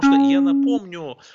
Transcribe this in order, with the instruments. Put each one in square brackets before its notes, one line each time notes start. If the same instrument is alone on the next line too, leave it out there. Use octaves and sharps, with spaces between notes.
[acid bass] C#4